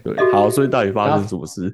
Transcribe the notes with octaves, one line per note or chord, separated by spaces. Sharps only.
F#4 G4 A4 D#5 E5